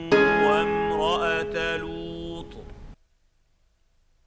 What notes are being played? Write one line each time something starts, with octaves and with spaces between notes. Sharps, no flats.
G#3 C#4 G#4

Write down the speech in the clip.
وامرأة لوط.